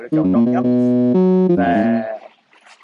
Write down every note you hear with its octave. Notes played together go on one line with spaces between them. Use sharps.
D#3
F#2
A#2
B2
B2
F#3
F3
F#2
F2
G#2
A#2